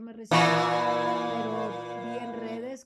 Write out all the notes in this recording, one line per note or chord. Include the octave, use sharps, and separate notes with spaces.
A#2 E3